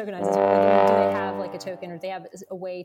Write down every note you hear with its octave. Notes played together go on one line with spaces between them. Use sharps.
G2